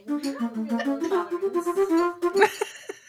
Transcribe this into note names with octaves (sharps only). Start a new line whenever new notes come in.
D4
C#4
A#3
A3
A#3
C#4
E4
G4
F4
F4
G4
F4
F4
G4
E4
F4
F4
G4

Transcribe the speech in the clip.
You have a really low tolerance.